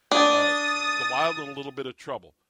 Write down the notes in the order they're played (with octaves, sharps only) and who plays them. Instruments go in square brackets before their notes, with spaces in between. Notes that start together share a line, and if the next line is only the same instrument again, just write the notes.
[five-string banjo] D4 [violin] D#6 A6